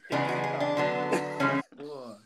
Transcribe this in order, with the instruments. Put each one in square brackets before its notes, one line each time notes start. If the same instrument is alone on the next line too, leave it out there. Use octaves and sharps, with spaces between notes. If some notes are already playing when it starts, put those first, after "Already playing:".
[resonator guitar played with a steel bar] C#3 E3 G#3 B3 D4
F#4
G#4
D4
D3 F#3 B3
C#3 E3 G#3 C#4